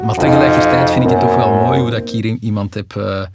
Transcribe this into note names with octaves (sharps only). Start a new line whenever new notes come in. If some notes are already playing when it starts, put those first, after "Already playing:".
Already playing: F#4
F2 D#4 F4
B3
F#2 A#3 C4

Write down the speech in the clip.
Maar tegelijkertijd vind ik het toch wel mooi hoe dat ik hier iemand heb,